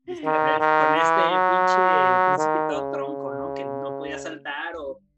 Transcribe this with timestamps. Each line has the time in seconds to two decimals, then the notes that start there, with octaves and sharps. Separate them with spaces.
0.24 D#3
0.60 D#3
0.96 E3
1.31 F#3
2.37 D#3
2.73 C#3